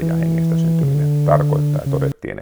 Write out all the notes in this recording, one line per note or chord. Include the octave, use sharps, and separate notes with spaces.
E3
C#3
D3
C#3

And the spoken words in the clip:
ja hengestä syntyminen tarkoittaa, ja todettiin,